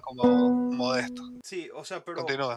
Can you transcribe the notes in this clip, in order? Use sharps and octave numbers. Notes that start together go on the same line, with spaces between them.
B3 B4